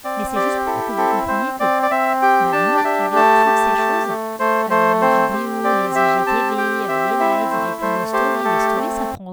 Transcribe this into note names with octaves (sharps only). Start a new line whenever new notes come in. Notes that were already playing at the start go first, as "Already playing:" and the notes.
C4 D5
G4 D5
E4 A4
C4 A4
C4 C5
C4 D5
D5
C4 E5
G4 G5
D4 A5
D5
G4 E5
A3 A5
G4
A3
A3
A3 C5
A3 C5
C4 C5
G4
C4 D5
G4 E5
C4 A5
G4 G5
C4 E5
E4 E5
A3 C5
A3 C5
G4 C5
A3 A4
C4